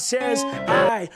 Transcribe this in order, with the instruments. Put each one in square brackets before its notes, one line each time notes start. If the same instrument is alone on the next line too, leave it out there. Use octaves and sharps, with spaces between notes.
[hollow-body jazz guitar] C#4
[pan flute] C6
[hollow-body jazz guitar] C2 [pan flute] E5
[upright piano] B2 D3 G3 [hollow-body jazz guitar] F3 [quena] C#5 [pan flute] D5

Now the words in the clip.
says, I